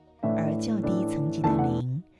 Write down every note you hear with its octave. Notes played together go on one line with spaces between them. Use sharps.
A2 E3 A3 D4 E5
A2 E3 A3 D4
E2 E3 A3 D4 A5
F#5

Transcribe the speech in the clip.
而较低层级的灵